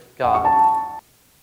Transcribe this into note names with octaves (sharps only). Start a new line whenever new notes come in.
F#5
C#6
A5